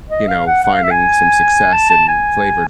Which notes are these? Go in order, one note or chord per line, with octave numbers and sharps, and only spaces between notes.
D#5
F5
F#5
F#5
F5
E5
G#5
A5
A5
G#5